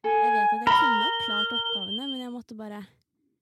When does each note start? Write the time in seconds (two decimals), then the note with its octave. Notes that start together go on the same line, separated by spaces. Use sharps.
0.04 A4 G#5
0.67 A#4 B5 G7